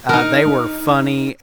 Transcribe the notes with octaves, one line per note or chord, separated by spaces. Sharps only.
D#4 A#4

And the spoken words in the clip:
Uh, they were funny.